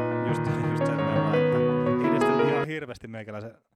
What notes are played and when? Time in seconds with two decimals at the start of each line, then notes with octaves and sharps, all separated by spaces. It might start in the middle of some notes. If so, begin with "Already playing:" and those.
Already playing: A#2 D#4 B4
0.11 A#2
0.29 D#3
0.47 D#3
0.63 D#3
0.81 C#4 C#5
0.99 G#2 C#5
1.16 D#3 C#5
1.33 B3 B4
1.52 B2
1.60 B4
1.69 B3
1.86 B2 C#5
2.03 A#3 E4
2.21 A#3 G#4
2.39 C#3 A#4